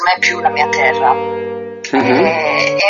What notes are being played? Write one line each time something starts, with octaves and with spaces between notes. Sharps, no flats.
G2 A#3
A#2 B4
D3 C#5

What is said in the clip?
me più la mia terra. Mm-hmm. E, e